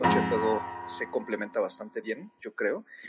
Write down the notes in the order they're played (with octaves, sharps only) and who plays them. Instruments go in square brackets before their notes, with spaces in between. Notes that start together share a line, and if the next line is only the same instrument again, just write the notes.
[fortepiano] F2 G#2